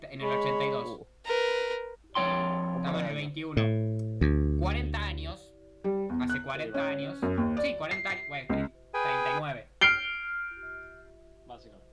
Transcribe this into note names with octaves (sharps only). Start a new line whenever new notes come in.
G#3 C#5 B5
A#4 B4
F2 G3 C#5 G5 C6
A2
D2
G3
E2
F#6
C#4
F#2
D#2
D5
C7
C7
C#2
G#4 B4 G5 G#5
F6 C7 D7 G7